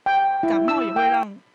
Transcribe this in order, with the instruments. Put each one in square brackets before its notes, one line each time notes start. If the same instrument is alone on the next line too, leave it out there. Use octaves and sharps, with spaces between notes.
[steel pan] G5
E4
E6
G5